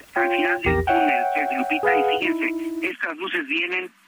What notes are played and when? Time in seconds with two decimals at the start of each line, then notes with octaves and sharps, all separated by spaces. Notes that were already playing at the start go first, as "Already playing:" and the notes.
0.16 F4 C#5 G5
0.65 A#1 E2 G4 A#4 A#6
0.87 C#5 E5 F#5 G5
1.83 G#4 B4 F5 F#5
2.22 D#4 E4